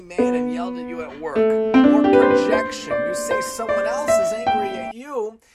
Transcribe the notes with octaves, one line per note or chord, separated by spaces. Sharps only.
B3
A3
C4
D4
G4
B4
C5
B4
C5
D5
C5
D5
E5
G5